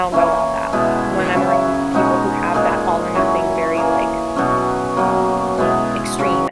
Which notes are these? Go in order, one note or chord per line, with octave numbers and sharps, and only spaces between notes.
E3 A#3 C#4 E4
B2 G#3 B3 E4
C#3 F#3 C#4 E4
B2 G#3 D#4 F#4
A#2 G#3 D#4 G#4
F#3 C#4 E4
E3 A#3 C#4 G#4
B2 F#3 C#4
B2 F#3 A#3
B2 G#3 B3 E4
C#3 F#3 C#4